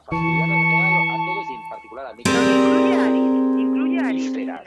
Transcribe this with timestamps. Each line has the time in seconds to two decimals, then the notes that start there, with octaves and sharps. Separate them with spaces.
0.12 E3 A5 C#6
2.25 C4 G4 G#4 A#4 C5 D5